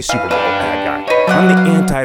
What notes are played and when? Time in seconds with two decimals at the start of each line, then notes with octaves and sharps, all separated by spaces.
0.09 E3 F5
0.31 D4 G4 B4 F5
1.07 D#4 B4 C#5
1.27 F#3 A3 D5 F#5
1.57 F5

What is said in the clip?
Super Bowl ad guy. I'm the anti